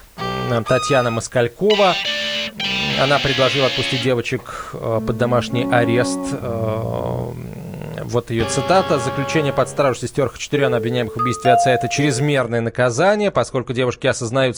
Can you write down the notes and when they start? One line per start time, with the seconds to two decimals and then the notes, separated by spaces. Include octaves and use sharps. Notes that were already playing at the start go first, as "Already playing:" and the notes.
0.18 G4
0.67 D#6
1.71 G5 B5
2.05 A3 D5
2.60 G5 B5
2.90 B2 C4
3.26 C#4 F4
4.90 A#2 A3
5.52 F#3 C#4
6.36 A#1 G2
6.93 F2 B2
8.40 C#2 F#2 B2 C4 C#4 G4 G#4 C#5
10.53 A4
11.19 D#6
11.45 F5
11.97 A4